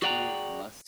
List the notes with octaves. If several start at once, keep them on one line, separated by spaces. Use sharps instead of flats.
F#4 G#4 D5 F#5 G5 A#5